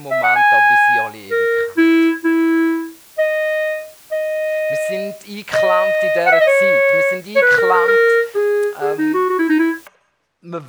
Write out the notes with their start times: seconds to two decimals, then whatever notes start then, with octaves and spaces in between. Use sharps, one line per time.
0.11 E5
0.23 F#5
0.36 G#5
1.31 A#4
1.77 E4
2.24 E4
3.18 D#5
4.12 D#5
5.53 D#5
6.26 F#5
6.32 E5
6.41 D#5
6.47 C#5
7.36 C#5
7.42 B4
7.57 A#4
7.73 A#4
7.88 A#4
8.35 G#4
8.82 G#4
8.98 D#4
9.14 F#4
9.30 F#4
9.39 E4
9.50 D#4
9.59 E4